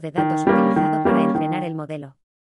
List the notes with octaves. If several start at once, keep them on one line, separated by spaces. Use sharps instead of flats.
D#3
G3 A#3 C#4
D#3
G3 A#3 C#4
D#3